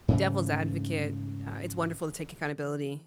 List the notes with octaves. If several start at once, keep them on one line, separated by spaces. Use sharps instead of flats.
G#2 C#3 E3 A3